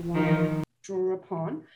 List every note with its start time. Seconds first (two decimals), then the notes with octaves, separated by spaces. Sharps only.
0.14 D#3 F3